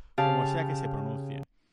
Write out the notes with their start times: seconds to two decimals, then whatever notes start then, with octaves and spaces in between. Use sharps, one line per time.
0.18 C#3 G4 F5 A5